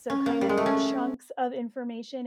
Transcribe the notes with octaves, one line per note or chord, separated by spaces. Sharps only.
C#4
A#3
G3
G#3
A3
C#4